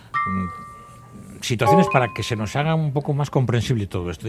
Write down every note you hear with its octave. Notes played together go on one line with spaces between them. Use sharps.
D6 E6 A#6 C7
G4 D5 G#5 C#6
C6 D#7